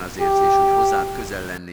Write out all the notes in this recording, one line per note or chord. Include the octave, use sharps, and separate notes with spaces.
G4